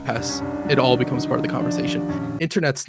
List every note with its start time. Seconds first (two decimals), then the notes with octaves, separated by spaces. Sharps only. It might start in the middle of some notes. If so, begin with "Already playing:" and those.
Already playing: C#2
0.17 C2 D4
0.29 C#4
0.41 C2 D4
0.53 D4
0.65 F#3 D4
0.89 D#3
1.13 D3 D#4
1.37 F3
1.60 F3 D4
1.85 D#2
2.09 A#1 C#4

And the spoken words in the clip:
Pass, it all becomes part of the conversation. Internet's